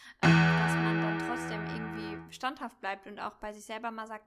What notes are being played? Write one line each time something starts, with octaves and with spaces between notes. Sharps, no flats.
E2 E3